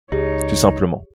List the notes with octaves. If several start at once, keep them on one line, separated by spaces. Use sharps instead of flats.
C#2 D#4 G4 G#4 C#5